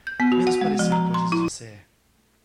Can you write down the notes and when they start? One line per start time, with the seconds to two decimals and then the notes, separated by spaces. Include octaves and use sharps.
0.07 G6
0.20 B3
0.32 F#4
0.47 F#5
0.61 G#3
0.79 F3
0.92 A#5
1.14 C6
1.32 E4